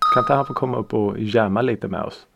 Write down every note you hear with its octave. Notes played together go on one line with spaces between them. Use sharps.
D#6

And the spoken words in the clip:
Kan inte han få komma upp och jamma lite med oss?